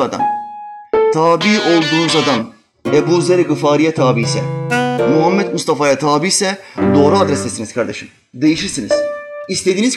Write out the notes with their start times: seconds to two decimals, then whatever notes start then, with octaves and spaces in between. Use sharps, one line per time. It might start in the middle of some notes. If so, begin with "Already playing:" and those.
0.19 G#5
0.93 A4
1.42 G#3
1.82 D4
2.09 D3
2.85 C#3 C#4 F4
3.97 C#3
4.23 E3
4.71 B3
4.98 F3 A#4 D5
6.78 G2 G3
8.91 D5